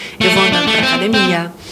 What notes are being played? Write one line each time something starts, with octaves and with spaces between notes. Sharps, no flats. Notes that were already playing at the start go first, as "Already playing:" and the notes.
A3
A3
D4
A3
C4
C4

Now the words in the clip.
eu vou andando para academia,